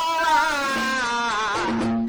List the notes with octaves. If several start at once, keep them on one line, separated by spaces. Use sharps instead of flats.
G6
A#5
F6